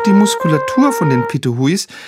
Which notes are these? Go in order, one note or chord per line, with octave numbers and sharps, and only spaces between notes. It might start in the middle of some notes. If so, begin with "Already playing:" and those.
Already playing: A#4
C5
A#4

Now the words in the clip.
die Muskulatur von den Pituhuis,